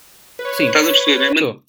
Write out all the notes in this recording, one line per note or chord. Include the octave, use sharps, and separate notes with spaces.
B4
C#5
B4
C#5
B4